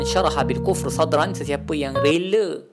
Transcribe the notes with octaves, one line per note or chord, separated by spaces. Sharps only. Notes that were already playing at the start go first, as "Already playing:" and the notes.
Already playing: C#2 C3 G3 A#4
D#2 C#3 F3 A#3
A#2 F3 C4
D#2 D#3 G#3
A#2 F3 C#5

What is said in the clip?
syaraha bil kufr sadran sesiapa yang rela